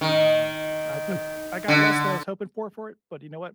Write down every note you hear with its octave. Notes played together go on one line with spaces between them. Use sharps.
D#3
D3